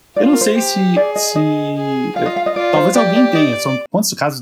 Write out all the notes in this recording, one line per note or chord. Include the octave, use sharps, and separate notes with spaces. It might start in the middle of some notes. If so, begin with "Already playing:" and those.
F4 D5
C5
A#4
C5
G4
G#4 D5
D#5
D#5
G#4
F4 F5
D#5
F5
D#5
F4 D5
C5
G4 D5
D5
D5 D#5